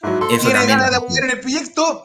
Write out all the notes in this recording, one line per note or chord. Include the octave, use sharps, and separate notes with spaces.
G#2 F#3 E4
A4 C6
D#3
B3